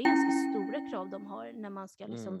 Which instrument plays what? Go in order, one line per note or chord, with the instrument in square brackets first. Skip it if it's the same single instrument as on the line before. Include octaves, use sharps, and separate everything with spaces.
[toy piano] C#4 E4 G5